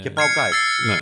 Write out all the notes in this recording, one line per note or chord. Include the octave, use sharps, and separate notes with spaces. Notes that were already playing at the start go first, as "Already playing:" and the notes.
F6 G#6 C7 C#7
E6 A6 C7